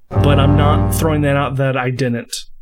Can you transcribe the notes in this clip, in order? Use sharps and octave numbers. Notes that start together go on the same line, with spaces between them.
A#1 G2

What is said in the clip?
but I'm not throwing that out that I didn't.